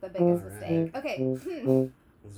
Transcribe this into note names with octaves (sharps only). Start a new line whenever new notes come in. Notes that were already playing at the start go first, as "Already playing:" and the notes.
F3
E3
C3
C3